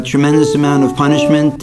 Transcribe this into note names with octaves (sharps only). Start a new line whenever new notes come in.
A4
F#4
D4